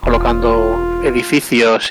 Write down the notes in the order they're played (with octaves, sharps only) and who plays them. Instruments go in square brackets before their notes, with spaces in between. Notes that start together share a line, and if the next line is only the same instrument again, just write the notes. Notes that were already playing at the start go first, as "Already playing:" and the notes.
[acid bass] E1 [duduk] F4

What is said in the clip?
colocando edificios